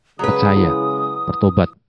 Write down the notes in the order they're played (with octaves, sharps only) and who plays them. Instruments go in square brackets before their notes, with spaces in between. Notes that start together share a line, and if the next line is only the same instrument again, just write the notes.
[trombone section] C#3 G#3 [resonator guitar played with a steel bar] F#3 B4 [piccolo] D#6
[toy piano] E4